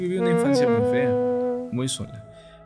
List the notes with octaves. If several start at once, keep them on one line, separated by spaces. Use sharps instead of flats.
A#3
C#4
B3
A#3
B3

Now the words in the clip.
viví una infancia muy fea, muy sola.